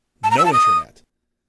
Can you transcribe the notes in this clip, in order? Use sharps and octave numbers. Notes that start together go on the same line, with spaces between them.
A5
A#5
E6
A5
D#6